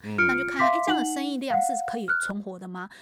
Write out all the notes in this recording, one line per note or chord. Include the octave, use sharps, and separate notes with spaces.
F4 F6 C#7 D7
E5 F5 C6 D6 B6
D#4 F#5 F#7
F5 F#5
F6 F#6